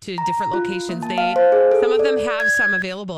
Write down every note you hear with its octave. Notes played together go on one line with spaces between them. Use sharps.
A#5
F4
A#3
A5
F5
C5
G#4
A4
D5
G#6
G#6